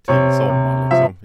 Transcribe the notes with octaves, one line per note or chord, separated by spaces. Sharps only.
C3 C#5
C3
F3 E5